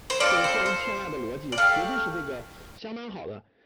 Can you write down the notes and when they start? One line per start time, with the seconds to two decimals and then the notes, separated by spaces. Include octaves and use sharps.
0.10 C5
0.20 C4 F4 A4 D5
0.44 C5
0.66 C5
1.52 D5
1.58 A3 D4 G4 F5